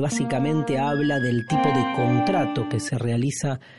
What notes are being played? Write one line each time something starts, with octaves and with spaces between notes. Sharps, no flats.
A#3
G#6
A#3 C4 G5
D4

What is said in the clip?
básicamente habla del tipo de contrato que se realiza